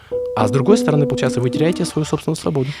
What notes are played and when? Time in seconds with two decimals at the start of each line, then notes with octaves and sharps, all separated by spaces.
0.11 B4
0.40 B3
0.69 B3
0.97 B4
1.26 B3
1.54 D#4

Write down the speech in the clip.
А с другой стороны, получается, вы теряете свою собственную свободу.